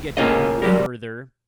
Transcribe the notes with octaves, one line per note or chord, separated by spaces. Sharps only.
A2 C#3 A#3 F4 C#5 D#5
F#3 G3 G4 A#4